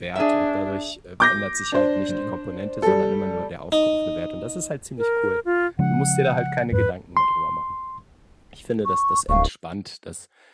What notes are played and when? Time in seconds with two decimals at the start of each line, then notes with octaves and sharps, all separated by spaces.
0.16 D4 G#4 E5
1.20 D6 G6 A#6
1.72 D4 C5
2.82 G3 A4
3.72 D#4
4.98 A#4
5.45 F4
5.79 C#3 F3 G#3 F#5
6.72 F2 G#2 B4
7.17 C6
8.84 C#6
9.28 D1 F5 C#6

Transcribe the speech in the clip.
Wert. Und dadurch äh, ändert sich halt nicht mhm. die Komponente, sondern immer nur der aufgerufene Wert. Und das ist halt ziemlich cool. Du musst dir da halt keine Gedanken mehr drüber machen. Ich finde, dass das entspannt das